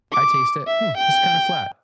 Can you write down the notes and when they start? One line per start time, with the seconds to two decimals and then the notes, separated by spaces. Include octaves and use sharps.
0.12 D6
0.67 E5
0.97 G5